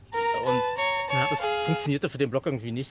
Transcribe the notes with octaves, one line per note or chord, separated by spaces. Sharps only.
A#4 A#5
B4 A5
C#5 A#5
C#5 A5
G#4 F5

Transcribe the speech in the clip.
Und ja. Das funktionierte für den Blog irgendwie nicht.